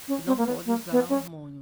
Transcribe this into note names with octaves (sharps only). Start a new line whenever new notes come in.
C#4
C4
A#3
B3
A#3
B3
C#4